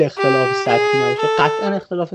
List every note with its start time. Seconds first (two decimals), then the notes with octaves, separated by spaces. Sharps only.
0.18 G4
0.68 G#4
1.19 A4